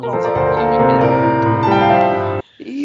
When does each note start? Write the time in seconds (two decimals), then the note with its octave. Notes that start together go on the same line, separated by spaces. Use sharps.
0.03 A#4
0.13 F3 A4 C5
0.24 A#4 D5
0.35 D2 A4 C5
0.46 A#4
0.57 A#3 A4
0.68 C5
0.79 C3 A#4
1.01 A2 A#4 D5
1.23 A2
1.46 A2
1.63 A5
1.67 G3 G5
1.81 F5
1.89 F3 C5 E5
2.11 G2